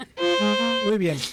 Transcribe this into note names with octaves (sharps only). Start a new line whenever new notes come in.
F4 C5
G#3
A#3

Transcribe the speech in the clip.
Muy bien.